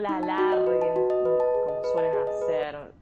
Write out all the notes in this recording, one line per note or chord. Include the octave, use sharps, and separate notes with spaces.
D#4
A5
F#4
D#5
B4
A5
F#4
D#5
B4
A5
G#4
D#5
B4
A5
G#4
D#5
B4